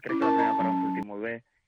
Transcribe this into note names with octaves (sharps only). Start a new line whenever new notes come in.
C#4 E4
E4 A#4 A5 C#6
D#5 A#5
F#3 C#4